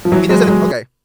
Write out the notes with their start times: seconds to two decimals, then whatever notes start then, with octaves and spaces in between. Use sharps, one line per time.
0.05 F3
0.12 E3 F#3
0.29 F#3 G#3
0.47 F#3 G#3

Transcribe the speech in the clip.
Miten se nyt, okei, okay.